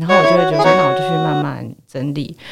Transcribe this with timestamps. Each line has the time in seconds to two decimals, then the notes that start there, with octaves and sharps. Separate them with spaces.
0.08 F#4 C#5
0.22 E4
0.37 F#4
0.51 E4
0.59 G#4
0.64 B3 D#4 F#4 C#5